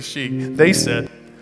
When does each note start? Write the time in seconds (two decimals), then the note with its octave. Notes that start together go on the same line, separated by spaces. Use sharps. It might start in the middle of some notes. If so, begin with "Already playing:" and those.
0.25 C3
0.56 D#1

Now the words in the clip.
she, they said,